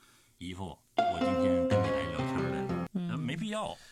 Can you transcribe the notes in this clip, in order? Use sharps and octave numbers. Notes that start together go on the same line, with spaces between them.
F5
C4
G#2
C#4
C3
G3
F2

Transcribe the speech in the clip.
姨父，我今天跟你来聊天来了，嗯，没必要。